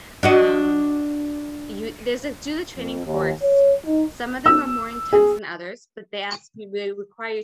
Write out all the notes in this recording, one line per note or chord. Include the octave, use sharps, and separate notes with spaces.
D4 F#4 D#5
F2
D#2
C#5
D#4
E6
G#4